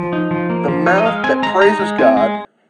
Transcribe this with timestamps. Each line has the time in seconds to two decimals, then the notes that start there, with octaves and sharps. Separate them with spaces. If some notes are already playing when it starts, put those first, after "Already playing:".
Already playing: F3
0.13 D#4
0.31 F3
0.50 A#3
0.68 F3
0.87 D#4 C#5
0.98 D#5
1.06 G#3 F5
1.24 C4 G#5
1.43 G#3 A#5
1.61 D#4 A#5
1.79 G#3
1.98 C4 G#5
2.17 G#3